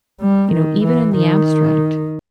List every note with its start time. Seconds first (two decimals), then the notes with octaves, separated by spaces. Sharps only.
0.21 G3
0.53 D#3
0.84 E3
1.16 D#3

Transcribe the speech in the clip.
You know, even in the abstract,